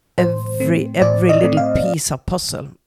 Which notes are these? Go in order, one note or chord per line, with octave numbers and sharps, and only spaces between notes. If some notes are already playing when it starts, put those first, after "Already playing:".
A2 C5
A3 C4
A2 D5
D#5
A3 C4
F5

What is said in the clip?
every every little piece of puzzle